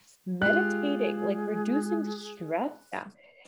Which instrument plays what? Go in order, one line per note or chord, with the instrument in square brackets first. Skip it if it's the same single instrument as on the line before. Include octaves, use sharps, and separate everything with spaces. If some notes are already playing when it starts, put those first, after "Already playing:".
[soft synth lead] G#3 [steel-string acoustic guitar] F4 G4 [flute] G#4 [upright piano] F#6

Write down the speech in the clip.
Meditating, like reducing stress. Yeah.